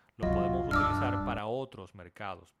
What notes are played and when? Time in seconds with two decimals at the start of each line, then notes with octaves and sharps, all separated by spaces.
0.23 C2 F2 F#3 F4 D#5
0.71 D1 G2 D4 D6 E6 F6